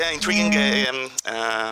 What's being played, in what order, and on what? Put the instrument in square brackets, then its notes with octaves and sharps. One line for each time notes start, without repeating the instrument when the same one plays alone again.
[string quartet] G#3